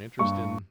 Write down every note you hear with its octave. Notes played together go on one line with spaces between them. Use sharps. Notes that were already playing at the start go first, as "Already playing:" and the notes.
G2 C#6